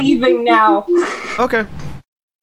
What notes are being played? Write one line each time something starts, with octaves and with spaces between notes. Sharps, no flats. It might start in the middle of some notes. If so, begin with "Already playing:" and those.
E4
F4
E4
E4
F4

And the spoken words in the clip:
leaving now. Okay.